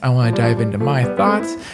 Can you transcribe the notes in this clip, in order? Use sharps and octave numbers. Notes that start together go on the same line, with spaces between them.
F3
G3
F3
G3
F3 A3
G3 B3
B3
A3 C4
E4